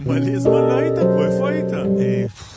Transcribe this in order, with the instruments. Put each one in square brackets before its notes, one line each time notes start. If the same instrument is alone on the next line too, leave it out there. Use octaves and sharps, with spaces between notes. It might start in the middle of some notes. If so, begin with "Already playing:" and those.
[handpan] B2 C#4
G4 A4 A#4 D5 D#5
F#3 C5
G3